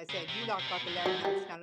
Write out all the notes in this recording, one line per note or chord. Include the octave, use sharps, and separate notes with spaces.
C#3
C3
C3
B2
F#2
G2
G#2 F#3
G3